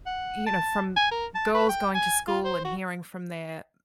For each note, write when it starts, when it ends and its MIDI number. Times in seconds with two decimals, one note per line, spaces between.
0.06 0.42 78
0.46 0.82 81
0.96 1.07 80
1.11 1.26 70
1.35 1.49 81
1.54 1.66 71
1.69 1.88 79
1.95 2.19 80
2.27 2.39 65
2.45 2.63 72
2.65 2.74 66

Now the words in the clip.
you know from girls going to school and hearing from their